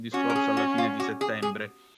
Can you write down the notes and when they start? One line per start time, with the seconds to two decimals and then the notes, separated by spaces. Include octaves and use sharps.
0.14 C#4 F#4
0.30 A#4
0.36 G#4
0.57 F#4
0.78 F4
1.00 F#4
1.21 G#4
1.42 G#4